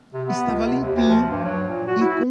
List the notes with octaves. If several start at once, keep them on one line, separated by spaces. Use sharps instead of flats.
C3
B3
C#2
C3
D#2
D2
F3
G2
F#3
A#2
F#4
E4